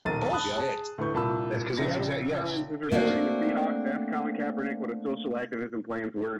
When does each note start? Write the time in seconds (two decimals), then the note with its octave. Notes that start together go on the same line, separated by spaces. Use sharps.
0.05 D#1 B1 A#4 A6 D#7
0.31 A5 B5 D#6 F#6
0.56 G#4 A5
0.98 D2 A2 B4 C#6 G6
1.14 C2 A#2 A5 B5 E6
1.77 A#1 C#3 A#6
2.91 A3 A#3 C4 D4 F#4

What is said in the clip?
Bullshit. That's because it's Seattle exactly yes. Times is yes. reporting the Seahawks asked Colin Kaepernick what his social activism plans were.